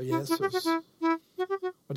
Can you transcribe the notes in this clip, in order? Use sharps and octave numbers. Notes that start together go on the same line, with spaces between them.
E4
E4
G4
F#4
E4
E4
F#4
G4
F#4